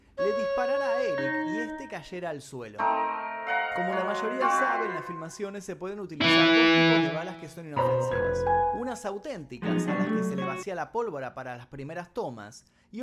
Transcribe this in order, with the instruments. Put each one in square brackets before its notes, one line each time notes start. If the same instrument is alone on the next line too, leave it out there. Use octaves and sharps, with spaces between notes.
[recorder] C#5
[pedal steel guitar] D#4
[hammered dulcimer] A3 C4 D#4 A#4
F5 F#5 A#5
F#3 G#3
C4 F4 F#4
B4 C5
[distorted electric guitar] E3 E4
[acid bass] B2 [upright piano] C5 A#5 B5
[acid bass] F1 [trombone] B4 [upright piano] G#6
[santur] G#5
[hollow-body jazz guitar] F3 F#3 G#3 B3 D#4
F#3 G3 D4
F#3 A3
F#4 C#5